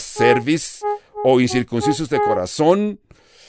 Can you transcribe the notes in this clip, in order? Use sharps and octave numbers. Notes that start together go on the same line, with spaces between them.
G#4
G#4
G#4
F#4
G#4
G#4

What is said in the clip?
cerviz o incircuncisos de corazón?